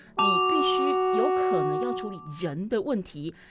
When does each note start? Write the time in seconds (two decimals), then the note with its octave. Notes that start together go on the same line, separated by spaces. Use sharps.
0.19 F#4 A5 D6 F7